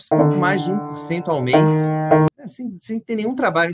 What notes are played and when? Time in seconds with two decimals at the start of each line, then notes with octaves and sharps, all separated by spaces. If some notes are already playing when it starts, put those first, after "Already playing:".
0.11 D#3
0.19 D3
1.53 D#3
2.11 D#3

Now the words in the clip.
pouco mais de 1% ao mês, né, sem, sem ter nenhum trabalho.